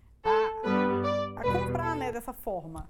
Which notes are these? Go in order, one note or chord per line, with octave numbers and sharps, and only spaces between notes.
A4
G2 G3 B3 B4
D5
E2 B2 G3 B4
A4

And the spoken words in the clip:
a, a comprar né, dessa forma.